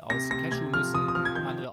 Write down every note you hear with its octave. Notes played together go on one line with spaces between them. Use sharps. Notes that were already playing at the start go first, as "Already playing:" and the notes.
C3 A#6
C3 A#6
C3 G#6
F3 F6
F3 D#6
D#6
F3 F6
G#6
D#3 G6